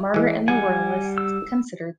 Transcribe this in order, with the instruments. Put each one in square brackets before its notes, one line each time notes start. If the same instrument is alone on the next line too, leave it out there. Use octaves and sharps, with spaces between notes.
[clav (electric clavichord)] E3 G#3
[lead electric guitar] G3 F#5 [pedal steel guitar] G#5
[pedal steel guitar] E6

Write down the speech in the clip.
Margaret and the Royalists considered